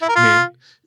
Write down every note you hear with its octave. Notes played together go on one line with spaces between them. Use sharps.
E4
A#4
F4